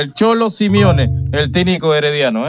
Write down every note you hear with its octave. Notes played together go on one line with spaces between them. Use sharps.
G#2
C3
E2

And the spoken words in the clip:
El Cholo Simeone, el técnico herediano.